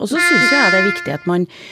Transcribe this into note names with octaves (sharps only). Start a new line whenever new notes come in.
F4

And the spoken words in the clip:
Og så syns jeg det er viktig at man,